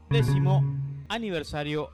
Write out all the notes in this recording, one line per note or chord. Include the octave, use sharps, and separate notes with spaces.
C#3
B2
C#3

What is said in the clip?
décimo aniversario